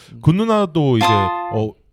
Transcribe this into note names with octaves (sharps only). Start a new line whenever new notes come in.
F4 A5 C6 D#6